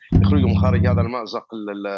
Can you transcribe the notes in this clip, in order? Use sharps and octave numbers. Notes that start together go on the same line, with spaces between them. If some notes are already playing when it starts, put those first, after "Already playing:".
E2 G2